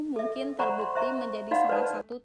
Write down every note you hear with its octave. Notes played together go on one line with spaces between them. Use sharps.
A4 E5
C5 D5 F#5 A#5 B5 C#6
C6
C5 E5 A#5 C#6
D#4 D5 F5 F#5 B5 C6
B4 C5 D5 A5